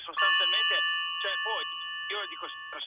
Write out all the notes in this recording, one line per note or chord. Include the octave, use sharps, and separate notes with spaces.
C#6 D6 A6 F7 F#7